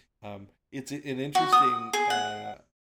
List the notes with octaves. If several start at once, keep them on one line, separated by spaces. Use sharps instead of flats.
F#4
D#6
G#4
F#5